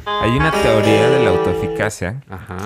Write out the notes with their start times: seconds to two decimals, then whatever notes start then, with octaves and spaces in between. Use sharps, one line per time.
0.07 G#3
0.40 C#4
0.53 G3 G#3 D#4 A#5
0.83 D3 E3 D4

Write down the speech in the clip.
Hay una teoría de la autoeficacia Ajá.